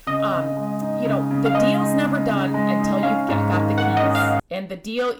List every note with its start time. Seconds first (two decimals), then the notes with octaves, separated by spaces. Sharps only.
0.07 C#3 D#5
0.32 C#3
0.57 G#3
0.81 D#4
1.05 C#3
1.31 C#3
1.46 F5
1.55 G#3 D#5
1.80 D#4
2.05 C#3
2.29 C#3
2.54 G#3
2.79 D#4
3.03 C#4 F5
3.29 G#2
3.53 D#3
3.78 A#3 F#5
3.97 D#5
4.03 C#4
4.15 F5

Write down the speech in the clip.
um, you know, the deal's never done until you've got the keys, and the deal